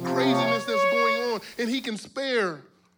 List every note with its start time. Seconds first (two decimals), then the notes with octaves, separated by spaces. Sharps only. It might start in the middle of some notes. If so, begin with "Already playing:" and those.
Already playing: C3 F3
0.27 C#5
0.64 C#5